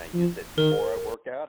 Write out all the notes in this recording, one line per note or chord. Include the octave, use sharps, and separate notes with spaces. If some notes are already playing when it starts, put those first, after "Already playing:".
F3
D#3 A#4